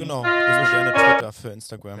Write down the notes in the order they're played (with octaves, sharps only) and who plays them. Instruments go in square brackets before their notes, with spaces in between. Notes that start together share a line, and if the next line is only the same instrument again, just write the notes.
[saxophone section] F4 [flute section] D#5
[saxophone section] C#4 [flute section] A#4 D5